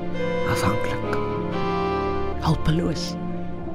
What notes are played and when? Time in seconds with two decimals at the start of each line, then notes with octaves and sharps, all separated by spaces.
0.13 B4 C5
1.01 G#3 E4
1.51 E4 G4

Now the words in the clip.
afhanklik. Hulpeloos.